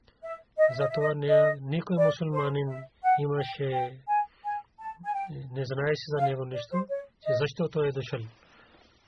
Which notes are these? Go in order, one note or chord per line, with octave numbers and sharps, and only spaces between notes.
E5
D#5
E5
D#5
E5
D#5
D#5
D5
C5
E5
F#5
G5
G5
G#5
G#5
A5
G#5
G5
F5
D5
C5
C#5
D#5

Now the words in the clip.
Затова никой мусулманин имаше не знаеше за него нещо, че защо той е дошъл.